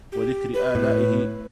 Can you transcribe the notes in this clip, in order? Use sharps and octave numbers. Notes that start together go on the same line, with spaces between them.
G4
B4
A2